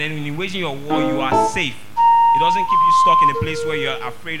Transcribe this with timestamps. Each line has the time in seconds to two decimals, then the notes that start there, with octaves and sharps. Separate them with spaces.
0.90 D#3 C4
1.32 E4 A4 A5
1.97 A#5
2.68 C6
3.34 A#4